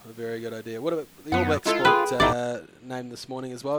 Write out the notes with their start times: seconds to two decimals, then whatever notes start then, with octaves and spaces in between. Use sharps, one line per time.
1.32 F#2 B3 F#5
1.66 G#3 E4 F4 A4
1.85 G#4 B4 G5
2.20 A1 A2 D#4 E4 G4 D5